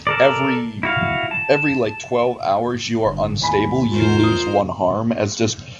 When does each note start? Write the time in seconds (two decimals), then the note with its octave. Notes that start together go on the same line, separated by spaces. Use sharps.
0.07 A4 A#4 D5
0.83 E4 F#4 F5
1.31 A5
3.05 G1 G2
3.42 D#2 A2 G#5 B5 B6
3.90 E2 A2 F4 A#4 C5
4.24 D#6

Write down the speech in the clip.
every every like 12 hours you are unstable, you lose one harm as just